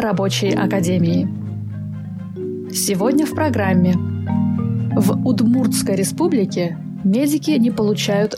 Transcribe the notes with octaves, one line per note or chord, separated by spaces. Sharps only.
B2
F#3 A#3 D#4 G#4
G#2
D#3 G#3
G#2
D#3 G#3
F#3
A#3 D4 F#4
F#3
A#3 D4 F#4
G2
D#3 G3 A#3
G2
D#3 G3 A#3
A#2
F3 G#3 C4
A#2
F3 G#3 C4
D#3
G3 B3
D#3
G3 B3
C#3
F3 G#3
C#3
F3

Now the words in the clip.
Рабочей Академии. Сегодня в программе. В Удмуртской республике медики не получают